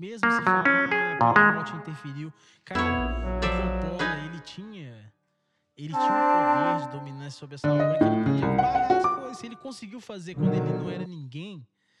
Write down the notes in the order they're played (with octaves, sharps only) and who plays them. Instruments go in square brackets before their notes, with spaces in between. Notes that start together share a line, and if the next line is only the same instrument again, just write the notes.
[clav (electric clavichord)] A#3
F#3
C#4
G#4
A#2
G#3
[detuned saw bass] F2 [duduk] B3 [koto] E4 C#5
[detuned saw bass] A#1
[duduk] F#3
[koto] F3 D5 E5
D#4 G#4 B4
[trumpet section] C4 D4 [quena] A5
[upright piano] D3
D#5
A2
C#3
C2
F#5
F#5
F#4
D6
[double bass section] B2 D3 D#3 F#3